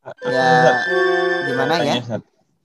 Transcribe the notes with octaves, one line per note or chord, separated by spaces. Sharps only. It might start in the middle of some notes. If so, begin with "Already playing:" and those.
B4 G6 A6
F3 F#4
A#4 B4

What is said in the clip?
Ya gimana ya?